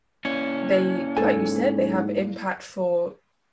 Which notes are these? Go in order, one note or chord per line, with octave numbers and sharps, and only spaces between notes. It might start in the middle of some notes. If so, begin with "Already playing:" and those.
A#3 C#4 E4 D5
G#2 A4 G#5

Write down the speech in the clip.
they like you said they have impact for